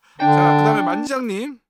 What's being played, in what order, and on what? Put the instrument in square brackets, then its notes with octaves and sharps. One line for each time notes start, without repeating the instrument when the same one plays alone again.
[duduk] D3 [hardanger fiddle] D4 [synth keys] G5